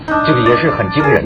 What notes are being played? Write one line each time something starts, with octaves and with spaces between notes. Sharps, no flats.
D4 D#4
D5
G#4 A#4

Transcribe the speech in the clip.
这个也是很惊人。